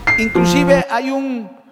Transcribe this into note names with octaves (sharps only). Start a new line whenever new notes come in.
C7
F3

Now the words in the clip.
inclusive hay un